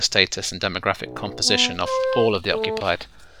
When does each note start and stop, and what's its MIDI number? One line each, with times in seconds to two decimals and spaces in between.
1.01 1.39 35
1.45 1.69 59
1.83 2.23 72
2.50 2.78 57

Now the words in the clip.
status, and demographic composition of all of the occupied